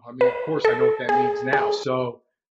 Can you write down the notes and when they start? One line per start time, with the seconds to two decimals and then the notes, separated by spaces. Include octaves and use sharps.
0.21 B4
0.65 A4
1.09 G#4
1.53 G#4